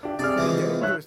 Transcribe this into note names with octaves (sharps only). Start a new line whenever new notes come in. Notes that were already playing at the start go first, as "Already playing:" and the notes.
D4 G4
C3 G#4 D5 F6
E3 F3 G#3
C#5 E5 F#6